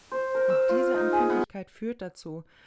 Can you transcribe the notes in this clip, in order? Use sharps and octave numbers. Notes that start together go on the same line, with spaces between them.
C5
A#4
E6
F4
D#4
G#4
B3